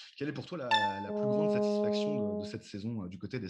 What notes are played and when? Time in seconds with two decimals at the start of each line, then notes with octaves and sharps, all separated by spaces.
0.71 A5 A6
1.07 G#3